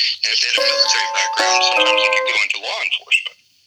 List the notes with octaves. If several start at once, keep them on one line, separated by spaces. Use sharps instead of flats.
C5 C#5
A5
F#4 C#5
D#4 C5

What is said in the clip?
and if they had a military background, sometimes they could go into law enforcement.